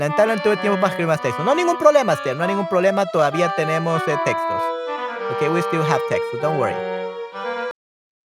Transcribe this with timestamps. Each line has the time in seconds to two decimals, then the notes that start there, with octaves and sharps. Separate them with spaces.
0.08 D4
0.24 C#4 D5
0.39 D4
0.55 F#3
0.86 D5
1.17 B3
1.78 D5
2.10 C#4
2.40 E4 E5
3.33 G4 D5
3.94 F#4
4.11 E4
4.25 E4
4.57 B4
4.88 D4
4.97 B3
5.08 A#3
5.18 G3 A#4
5.80 A#4
6.11 A#4
6.41 F#3 G4
6.72 A#4
7.34 G3 B4
7.45 A#3
7.55 A#3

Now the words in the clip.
Lamentablemente tuve tiempo para escribir más textos. No ningún problema, Esther. No hay ningún problema. Todavía tenemos eh, textos. Okay, we still have text, don't worry.